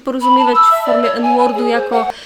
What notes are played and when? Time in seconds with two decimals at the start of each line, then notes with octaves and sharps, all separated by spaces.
0.21 B5
0.39 A5
0.54 E6
0.71 E5
0.85 D5
1.03 C#5
1.22 G#5
1.39 G#5
1.55 G#4
1.75 C5
1.92 F#5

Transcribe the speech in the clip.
porozumiewać w formie N-wordu jako